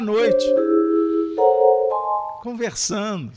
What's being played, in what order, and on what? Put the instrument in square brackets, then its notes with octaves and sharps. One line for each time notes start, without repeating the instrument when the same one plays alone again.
[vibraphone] D4 G4 C5 C#5
E4 G4 G#4 E6
A4 A#4 C5 C#5 F#5 A#5
D#5 G#5 A5 C6